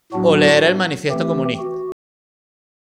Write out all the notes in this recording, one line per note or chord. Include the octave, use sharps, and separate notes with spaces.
A2 F#3 B3 D4 F#4
E3 A3 C4 G4
F#4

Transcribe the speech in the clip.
o leer el manifiesto comunista?